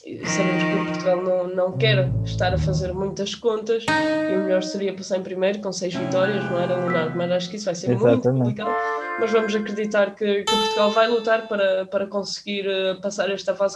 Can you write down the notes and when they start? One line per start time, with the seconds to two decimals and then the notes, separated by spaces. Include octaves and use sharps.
0.21 D#3 F3
1.73 C3
2.08 A1
2.49 D#2
3.88 D#4
5.95 A2 C3 A3 C#4 D4 E4
6.23 E3 F3 G#3 G4 F#6 G#6
6.88 B3 E6 B6
8.61 D4 A4 F5 C6
9.00 F4 C5 G6
10.48 A4